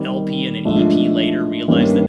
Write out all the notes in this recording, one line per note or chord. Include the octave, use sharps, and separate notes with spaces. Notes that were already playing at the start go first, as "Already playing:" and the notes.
Already playing: D#3 G3 C4
G#2 F3 A3 D4
G2 D#3 G3 A#3 C#4